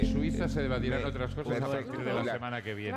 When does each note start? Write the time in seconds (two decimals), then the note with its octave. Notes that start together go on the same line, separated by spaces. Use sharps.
0.02 F#1 A3 C4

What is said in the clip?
En Suiza se debatirán otras cosas a partir de la semana que viene.